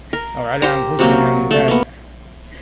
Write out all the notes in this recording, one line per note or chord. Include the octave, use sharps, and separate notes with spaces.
A#4
G4 C5 A#5
C3 F#3 A#3 G5
A3
A#3 B3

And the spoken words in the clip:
أو على أنفسنا من ذلك.